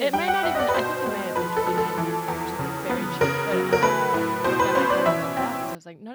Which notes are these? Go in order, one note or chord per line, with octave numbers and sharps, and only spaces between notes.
G3 G5
F#5
G2 E5
D#5
D5
B4
B2 C5
G#3
F3 B4
A4
F3
A4
E3
E2
C#3
B3
C#3 A#4
F#3
A#4
A3 B4
A2
B2 C5
B4
C#4 C5
D5
E3 E5
C4